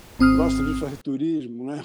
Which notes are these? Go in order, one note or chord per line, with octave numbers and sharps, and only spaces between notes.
G#1 C4 D#6 F6 C7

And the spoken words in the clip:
gostam de fazer turismo, né?